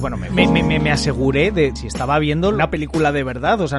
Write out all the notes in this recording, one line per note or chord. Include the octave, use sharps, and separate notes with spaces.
G#3 A#3 C#4 C#5